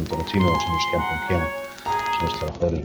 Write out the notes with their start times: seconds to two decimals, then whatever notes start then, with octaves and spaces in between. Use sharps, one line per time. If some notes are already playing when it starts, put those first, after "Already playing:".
0.11 A#5
0.40 C6
0.54 G#5
0.70 C6
0.98 F#5 A#5
1.28 C#5
1.86 G#4 A#5